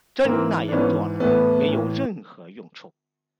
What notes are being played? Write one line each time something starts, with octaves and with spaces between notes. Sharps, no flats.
G#2 E3 A#3 C4
D4
G#2 E3 B3 C#4
A2 E3 A3 B3
A2 E3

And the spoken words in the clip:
真那样做了，没有任何用处。